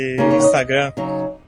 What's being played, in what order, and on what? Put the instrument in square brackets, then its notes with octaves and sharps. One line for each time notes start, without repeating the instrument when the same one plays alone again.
[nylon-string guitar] C#3 A#3 D#4 G#4
C#5
F#5
D#5
C#3 F#3 D#4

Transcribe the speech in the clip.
Instagram,